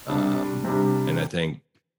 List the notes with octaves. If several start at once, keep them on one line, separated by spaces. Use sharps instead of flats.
C3 G3 D4
C3 G3 D4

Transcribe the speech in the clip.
Um, and I think